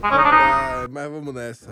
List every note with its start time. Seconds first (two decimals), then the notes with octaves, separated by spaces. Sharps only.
0.04 G#3
0.11 C#4
0.18 D#4
0.25 D4
0.32 D#4